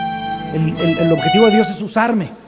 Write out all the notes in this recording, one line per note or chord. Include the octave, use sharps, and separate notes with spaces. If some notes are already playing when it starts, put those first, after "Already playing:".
Already playing: G1 G2 E3 A3 G5
E5
F#5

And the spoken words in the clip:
El, objetivo de Dios es usarme